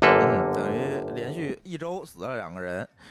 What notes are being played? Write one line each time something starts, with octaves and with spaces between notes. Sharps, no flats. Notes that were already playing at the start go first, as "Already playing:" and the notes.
G1 F#2 D3 A#3 A4 B4